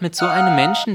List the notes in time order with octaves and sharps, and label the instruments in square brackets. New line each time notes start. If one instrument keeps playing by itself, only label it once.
[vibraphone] D#5 F5 A#5 [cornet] F#5 [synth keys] D#6 F6 F#6